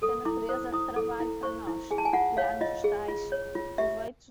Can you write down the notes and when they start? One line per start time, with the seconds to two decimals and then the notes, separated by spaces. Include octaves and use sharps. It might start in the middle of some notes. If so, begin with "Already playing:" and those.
0.02 A4 D#6
0.25 E4 D6
0.49 C5 D#6
0.72 E4 D#6
0.96 A4 D6
1.20 E4
1.43 C5 C#6
1.67 E4
1.91 G#4 G#5
1.98 A5
2.05 G#5
2.13 F4 F#5
2.37 C#5 F5
2.61 F4 D#5
2.84 G#4
3.08 F4
3.32 C#5
3.55 F4
3.78 G4 E5